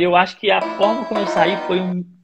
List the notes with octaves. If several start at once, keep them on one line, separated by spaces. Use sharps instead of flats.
F3 A3 D4 E4
E4
E4 F#4
D#4 F4
D#4 F4
G3 B3 D#4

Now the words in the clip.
Eu acho que a forma como eu saí foi um,